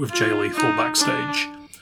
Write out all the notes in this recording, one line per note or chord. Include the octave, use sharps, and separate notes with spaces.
F4
D#4
D4